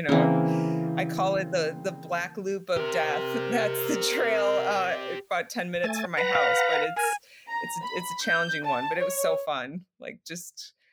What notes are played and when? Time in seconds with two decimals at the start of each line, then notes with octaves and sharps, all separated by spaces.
0.09 C#3 E3 A#3 C4
2.77 G4 A#4 C5
5.84 A3 G#5 A6
6.17 B4 F#5 A#5 A#6
6.35 F5
6.96 A#4 G#5
7.48 A#5
7.84 B5
8.23 G6
8.65 A5
8.99 C#5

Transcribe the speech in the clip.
know i call it the the black loop of death that's the trail uh, about 10 minutes from my house but it's it's it's a challenging one but it was so fun like just